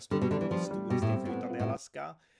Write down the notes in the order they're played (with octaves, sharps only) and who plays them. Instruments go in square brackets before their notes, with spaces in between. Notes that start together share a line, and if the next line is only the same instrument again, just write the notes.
[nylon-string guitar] D3 [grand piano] G3
[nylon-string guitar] B2
[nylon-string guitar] D3 [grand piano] D4
[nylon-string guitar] E3
[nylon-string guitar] F3 [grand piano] G3
[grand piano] G3
[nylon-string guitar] B2 [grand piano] G4
[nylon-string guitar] A2
[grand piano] C4
[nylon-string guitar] A2 [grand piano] B3
[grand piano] F4
[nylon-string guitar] A2